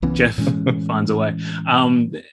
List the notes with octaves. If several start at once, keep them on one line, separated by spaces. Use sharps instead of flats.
C2 E3 B3 C#4
A2 E3 G#3 C#4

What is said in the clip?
Jeff finds a way. Um,